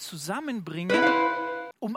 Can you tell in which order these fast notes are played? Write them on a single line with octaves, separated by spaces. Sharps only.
B4 E4 F#5 F5 C5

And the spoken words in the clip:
zusammenbringen, um